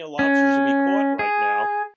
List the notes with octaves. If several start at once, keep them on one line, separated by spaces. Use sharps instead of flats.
C#4
G#4